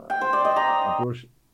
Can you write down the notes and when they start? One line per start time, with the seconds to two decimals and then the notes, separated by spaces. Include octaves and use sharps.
0.10 G5
0.21 C5
0.33 D5
0.45 D#5
0.56 A#5